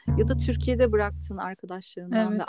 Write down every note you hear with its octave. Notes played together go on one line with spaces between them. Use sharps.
D#2 C#3 A#3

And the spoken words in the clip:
ya da Türkiye'de bıraktığın arkadaşlarından ve Evet.